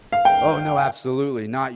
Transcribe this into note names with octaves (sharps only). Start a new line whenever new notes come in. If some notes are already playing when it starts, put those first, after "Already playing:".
F5
G5